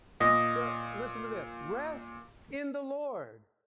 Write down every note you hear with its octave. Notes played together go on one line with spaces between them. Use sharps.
A#2 D#5